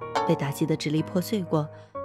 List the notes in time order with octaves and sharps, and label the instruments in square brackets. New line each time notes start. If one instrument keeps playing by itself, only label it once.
[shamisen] D3 C#4 A4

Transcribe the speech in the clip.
被打击得支离破碎过，